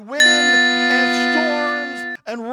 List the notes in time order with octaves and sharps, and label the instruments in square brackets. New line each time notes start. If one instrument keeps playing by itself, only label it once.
[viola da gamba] B3 F4 [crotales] A6